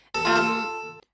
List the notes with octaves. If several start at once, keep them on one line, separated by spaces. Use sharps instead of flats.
A4
F4
A4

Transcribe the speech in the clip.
ähm,